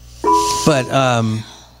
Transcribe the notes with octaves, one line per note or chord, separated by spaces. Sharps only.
E4 G#4 B5